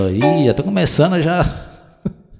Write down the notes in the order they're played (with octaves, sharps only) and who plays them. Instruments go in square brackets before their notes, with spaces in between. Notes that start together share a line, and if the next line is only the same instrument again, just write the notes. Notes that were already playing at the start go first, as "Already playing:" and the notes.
[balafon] D4 F#4 D5 F#5 G#5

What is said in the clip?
Ih, já tô começando já